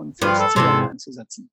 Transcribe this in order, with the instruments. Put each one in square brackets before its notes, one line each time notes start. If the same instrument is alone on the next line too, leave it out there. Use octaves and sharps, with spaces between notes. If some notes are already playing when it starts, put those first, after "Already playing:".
[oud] G2 F3 B4 [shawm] F4
[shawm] A4
[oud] E2 G#2 C3 [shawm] A4